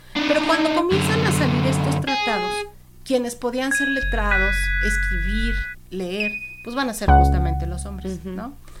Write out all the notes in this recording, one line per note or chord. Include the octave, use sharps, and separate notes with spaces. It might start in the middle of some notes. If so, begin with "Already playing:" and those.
D4 D#4
F#2 D3
G#4
G#6 D#7
F#1
F#6 B6 D#7
D#7
C#2 F#5